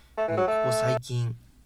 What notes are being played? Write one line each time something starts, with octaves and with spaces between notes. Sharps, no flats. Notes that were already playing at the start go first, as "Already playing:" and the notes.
A3
E3
F#3
A3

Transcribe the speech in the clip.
もうここ最近、